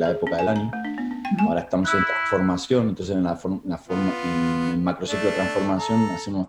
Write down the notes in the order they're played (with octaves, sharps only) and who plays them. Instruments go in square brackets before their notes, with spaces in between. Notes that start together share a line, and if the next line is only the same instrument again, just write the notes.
[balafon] G#4
C#4
G#5
A#5
A3
D4
B3
C#4
G5
G#5
[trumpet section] E4 [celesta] E6 F#6
[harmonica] B3 F4
A3 D4
A4 A#5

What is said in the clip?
la época del año. Ahora estamos en transformación, entonces en, la, la forma, en el macrociclo de transformación hacemos